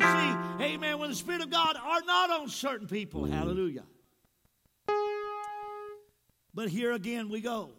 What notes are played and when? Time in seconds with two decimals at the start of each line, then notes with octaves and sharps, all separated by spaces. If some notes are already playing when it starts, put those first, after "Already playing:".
0.01 F3 E4 G4
3.15 D2
4.88 G#4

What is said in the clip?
see, amen, when the Spirit of God are not on certain people. Hallelujah. But here again we go.